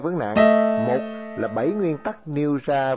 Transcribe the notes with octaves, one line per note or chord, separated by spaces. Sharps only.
A3 D#5 E5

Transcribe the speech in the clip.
vấn nạn. Một là bảy nguyên tắc nêu ra